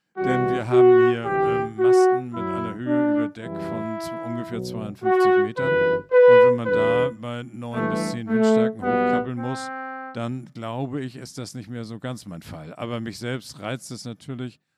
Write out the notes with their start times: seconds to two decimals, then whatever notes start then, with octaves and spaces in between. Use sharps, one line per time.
0.18 C2 C3 E3 G3 F#4
0.72 F#4
1.25 D2 C3 E3 G4
1.79 F#4
2.34 F#2 F#3 E4
2.87 D4
3.42 F#2 E3 G3 E4
4.50 B1 B2 F#3
5.04 F#4
5.57 G1 F#2 E3 B4
6.12 B4
6.66 E2 D3 G3 B4
7.74 G1 G2 E3 G3 A3
8.29 A3
8.82 B1 B2 G3 B3
9.37 C4